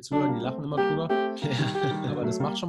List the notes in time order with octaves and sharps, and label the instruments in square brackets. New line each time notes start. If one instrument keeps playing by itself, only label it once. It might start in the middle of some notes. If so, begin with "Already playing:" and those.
[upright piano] D3 F#3 [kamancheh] D4
[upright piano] G3 A#3
A3 C4
C4
[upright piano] G3 A#3 [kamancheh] G4
[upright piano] A3 C4 [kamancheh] G4
[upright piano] G3 A#3
D#3 G3
[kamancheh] G4
[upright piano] D#3 G3
D3 F#3
F#3 A3
G3 A#3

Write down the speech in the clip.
zuhören, die lachen immer drüber. Ja. Aber das macht schon